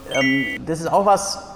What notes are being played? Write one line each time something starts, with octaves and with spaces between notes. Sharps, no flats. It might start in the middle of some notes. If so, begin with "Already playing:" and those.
B6 C#7 F7 G7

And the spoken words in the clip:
ähm, das ist auch was,